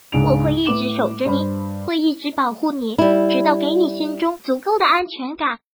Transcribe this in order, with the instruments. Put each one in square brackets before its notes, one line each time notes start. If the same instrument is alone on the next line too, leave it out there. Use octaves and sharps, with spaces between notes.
[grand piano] C#2 G#2 C#3 D4 D7 F7
A2 B4 D6 E7 F#7
G2 C5 B5
[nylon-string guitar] G3 E4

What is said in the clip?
我会一直守着你，会一直保护你，直到给你心中足够的安全感，